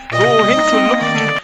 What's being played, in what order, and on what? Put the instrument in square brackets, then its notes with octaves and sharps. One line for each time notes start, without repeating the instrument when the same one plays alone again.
[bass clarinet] A#2 [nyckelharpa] D#5
[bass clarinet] C3
A#3
G3
D#4
C4
A#3
[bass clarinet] D#3 [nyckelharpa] D5
[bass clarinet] D3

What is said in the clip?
so hinzulupfen.